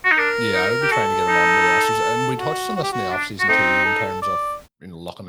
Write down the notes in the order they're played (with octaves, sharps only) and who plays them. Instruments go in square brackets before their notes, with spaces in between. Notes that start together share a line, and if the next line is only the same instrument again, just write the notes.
[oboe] F#4
D#4
[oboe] D4 [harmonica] A#4
[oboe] D#4
G4
[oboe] F#4 [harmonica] A4
[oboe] D#4
[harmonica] F#4
F#4
G4
F#4
[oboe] D4
F#4
[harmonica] A3 C4 [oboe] D#4
[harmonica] A4
D5